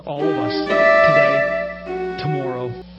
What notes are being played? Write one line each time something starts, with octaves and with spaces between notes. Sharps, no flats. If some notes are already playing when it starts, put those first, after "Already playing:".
D#4 G4
D5 E5
F#4